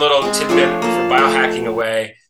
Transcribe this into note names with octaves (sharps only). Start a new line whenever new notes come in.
G#3 C4
F3 A3 D4 C#5
A#3 A5
A3